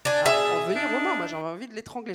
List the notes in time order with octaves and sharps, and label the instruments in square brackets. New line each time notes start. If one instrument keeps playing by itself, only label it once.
[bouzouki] D4 G#5
[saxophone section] B2 G#4 [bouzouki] E5
[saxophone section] D4 D#4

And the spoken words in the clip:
à en venir aux mains. Moi, j'avais envie de l'étrangler.